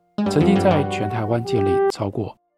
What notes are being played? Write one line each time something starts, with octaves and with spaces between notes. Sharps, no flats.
G#3
G2 G3 F#4
F2 F3
G2 G3
G2 G3
G4